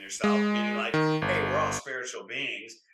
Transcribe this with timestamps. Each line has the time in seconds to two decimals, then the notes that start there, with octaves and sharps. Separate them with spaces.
0.24 G#3
0.94 D#3
1.22 G1